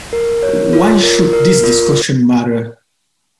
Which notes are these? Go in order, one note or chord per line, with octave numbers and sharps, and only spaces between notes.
A#4
C#5
F4
A#4
A#4
F4